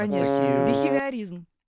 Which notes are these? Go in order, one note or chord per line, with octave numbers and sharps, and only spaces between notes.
C#3